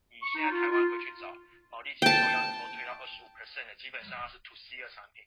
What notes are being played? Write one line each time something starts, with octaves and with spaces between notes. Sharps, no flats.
C#6
D#4
F4
F4
G5 A5